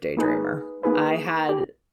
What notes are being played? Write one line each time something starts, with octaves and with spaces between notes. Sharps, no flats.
A#3 D#4 G#4 B4
A#3 D#4 G#4 B4
G4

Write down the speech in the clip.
daydreamer. I had